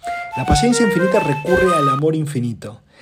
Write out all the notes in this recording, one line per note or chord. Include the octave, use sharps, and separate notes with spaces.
F5
A5
F#5
A#4
C5
A5
C5
D#6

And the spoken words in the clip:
La paciencia infinita recurre al amor infinito.